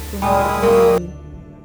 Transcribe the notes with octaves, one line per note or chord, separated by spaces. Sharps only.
A#2 G#3 E4 G5 G#5 B5 D#6
G#3 A#3 F#4 A#4 G5